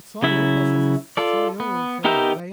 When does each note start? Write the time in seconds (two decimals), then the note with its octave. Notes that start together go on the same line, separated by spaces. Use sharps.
0.23 C#3 F#3 E4 E5
1.17 F4 A4 D5
1.60 B3
2.04 B3 D#4 G4 A#4 E5